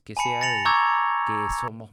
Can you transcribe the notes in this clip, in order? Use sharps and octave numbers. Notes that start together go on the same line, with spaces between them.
G#5 A5 B5 C#7
A6 A#6 C#7 F7 F#7
A#5 C#6 D6 E6 G6 G#6